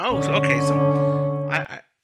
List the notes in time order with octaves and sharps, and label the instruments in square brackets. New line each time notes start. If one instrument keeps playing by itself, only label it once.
[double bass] D3 C#4